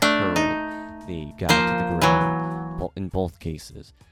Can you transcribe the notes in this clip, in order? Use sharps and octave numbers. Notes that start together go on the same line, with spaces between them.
A3 D4
D#4
F3 A#3 C5
E3 F#3